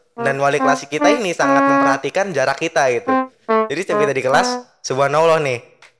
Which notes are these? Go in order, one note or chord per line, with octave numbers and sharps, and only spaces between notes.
A#3
C4
D4
C#4
C4
A3
G#3
B3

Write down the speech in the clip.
dan wali kelas kita ini sangat memperhatikan jarak kita gitu. Jadi setiap kita di kelas, subhanallah nih,